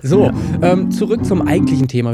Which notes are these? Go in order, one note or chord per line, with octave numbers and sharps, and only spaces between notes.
E1 A3 C4
C2 F2 A2 D#3
F#3 A#3 C#4
G1 F2 B2
F#1 C2 G2 D4
G2 C#3 C4